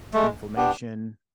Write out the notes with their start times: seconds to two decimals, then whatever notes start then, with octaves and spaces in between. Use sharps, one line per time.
0.14 G#3 A3
0.56 B3 D4 G4